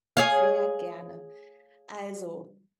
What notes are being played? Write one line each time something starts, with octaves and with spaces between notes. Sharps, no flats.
G#4 C#5 F5